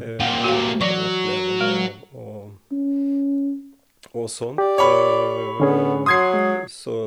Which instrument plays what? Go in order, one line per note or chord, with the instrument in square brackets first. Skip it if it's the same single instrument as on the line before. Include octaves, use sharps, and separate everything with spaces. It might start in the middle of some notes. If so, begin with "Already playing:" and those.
[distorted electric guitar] A#2 G4 [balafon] F5 F#5
[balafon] F#4 F5
[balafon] E3 D5 C#6 [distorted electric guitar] F#3
[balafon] G#3
[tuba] C#4
[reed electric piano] G4 [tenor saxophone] D5
[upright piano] C#5 B5
[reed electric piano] D3 C#4 G#4 [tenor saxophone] B3
[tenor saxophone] F#3 [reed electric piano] C6 [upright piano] D#6 G#6 C7
[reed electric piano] G#3